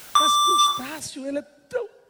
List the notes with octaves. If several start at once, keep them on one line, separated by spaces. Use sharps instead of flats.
D6